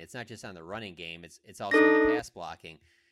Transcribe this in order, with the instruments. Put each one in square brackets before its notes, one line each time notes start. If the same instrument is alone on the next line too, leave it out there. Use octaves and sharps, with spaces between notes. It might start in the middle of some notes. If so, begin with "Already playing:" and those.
[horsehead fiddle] D4 D#4 [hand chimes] A4 A#6